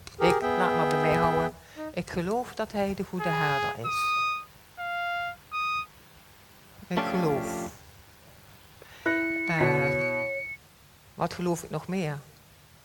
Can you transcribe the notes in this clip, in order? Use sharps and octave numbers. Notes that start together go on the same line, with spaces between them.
G4 G#4 A#4
B3 G#4 E5 G5
D#4
G#4
D#6
F5
D#6
F3 A3 C#4 D4 F4 G4
E4 F#6 A#6 C#7
B2 C#5 B6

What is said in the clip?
ik, laat maar bij mij houden, ik geloof dat Hij de goede herder is. Ik geloof. Uh, wat geloof ik nog meer?